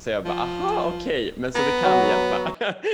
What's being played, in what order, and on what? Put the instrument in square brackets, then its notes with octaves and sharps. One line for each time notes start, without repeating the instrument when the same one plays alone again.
[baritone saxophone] F3
[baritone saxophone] B3 [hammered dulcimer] A#5
[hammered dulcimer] F#3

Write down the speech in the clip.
Så jag bara, aha, okej, okay. men så det kan hjälpa.